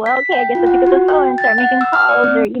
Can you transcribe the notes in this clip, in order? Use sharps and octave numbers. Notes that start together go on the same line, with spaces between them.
B6
G5
F4
F#5
F#4
G5
A6
F#5
E6
F6
D5
C4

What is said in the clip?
Well okay i guess i pick up the phone and start making calls or you